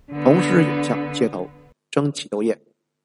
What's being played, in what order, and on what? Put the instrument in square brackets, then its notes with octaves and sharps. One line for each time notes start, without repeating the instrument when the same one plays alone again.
[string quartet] D3 B3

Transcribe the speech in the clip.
同时涌向街头，争奇斗艳。